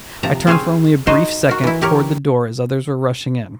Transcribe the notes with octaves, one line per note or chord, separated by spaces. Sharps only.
C3 F3 A5 A#5
C4 G#4 C5 C#5 F5 G#5
D#4 F#4 C5 D#5 G#5
F#4 A#4
E3 E4
G4 A#4 C#5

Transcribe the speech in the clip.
I turned for only a brief second toward the door as others were rushing in.